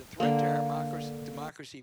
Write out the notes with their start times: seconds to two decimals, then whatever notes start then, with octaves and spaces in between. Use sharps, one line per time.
0.20 D3 A#3